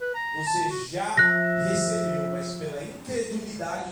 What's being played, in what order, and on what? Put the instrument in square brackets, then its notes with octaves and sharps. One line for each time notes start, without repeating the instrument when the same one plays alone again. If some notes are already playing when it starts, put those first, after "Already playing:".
[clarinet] B4
A#5
A5
F#4
[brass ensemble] F3 E5 [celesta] F#6 A#6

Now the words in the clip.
você já recebeu, mas pela incredulidade